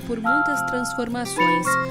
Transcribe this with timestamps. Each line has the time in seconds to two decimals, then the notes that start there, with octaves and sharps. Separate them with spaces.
0.24 F5 A5 E6 F6
1.36 D#4 B4 B5 A6 C#7 F7
1.65 C#6 F6 A#6